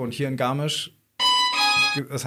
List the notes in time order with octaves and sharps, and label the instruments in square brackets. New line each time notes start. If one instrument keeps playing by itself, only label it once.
[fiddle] B5
G#5 D#6